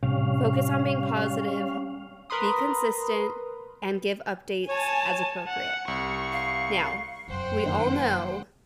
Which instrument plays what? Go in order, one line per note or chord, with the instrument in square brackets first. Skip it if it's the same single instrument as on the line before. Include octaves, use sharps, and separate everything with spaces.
[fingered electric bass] A2 C3 [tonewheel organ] G3 C#4 F5
[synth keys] A#4 B4 B5 C6 D#6
[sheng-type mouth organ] C#5 [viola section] G#5 A5
[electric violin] F#5
[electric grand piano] C2 [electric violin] C#6
[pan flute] F5
[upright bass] F1 F#2 [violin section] C5 F#5 G5
[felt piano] D#3 A#3 D4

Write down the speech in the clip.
focus on being positive, be consistent, and give updates as appropriate. Now, we all know